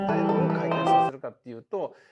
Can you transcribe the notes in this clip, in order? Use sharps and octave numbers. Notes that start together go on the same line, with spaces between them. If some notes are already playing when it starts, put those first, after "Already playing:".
Already playing: G3
E3 A4
A4
E3
B4
F4 C5
G4